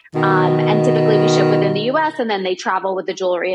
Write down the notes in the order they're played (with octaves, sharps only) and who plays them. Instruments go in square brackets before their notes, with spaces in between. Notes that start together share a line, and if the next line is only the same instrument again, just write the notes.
[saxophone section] B2 D#3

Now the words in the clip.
Um, and typically we ship within the US and then they travel with the jewelry